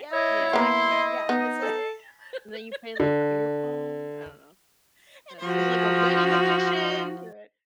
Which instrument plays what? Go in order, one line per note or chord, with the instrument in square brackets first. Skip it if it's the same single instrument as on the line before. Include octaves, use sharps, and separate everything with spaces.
[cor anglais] E4 [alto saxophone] C#5 [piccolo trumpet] D#5
[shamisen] A#3 B3 [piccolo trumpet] C6
[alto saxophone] D#5
[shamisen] B3 [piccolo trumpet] D#4
[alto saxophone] A4
[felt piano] D3
[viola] F3 F#4